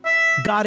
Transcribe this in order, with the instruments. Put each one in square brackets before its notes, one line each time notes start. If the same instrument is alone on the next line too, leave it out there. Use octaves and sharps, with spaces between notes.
[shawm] E5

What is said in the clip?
got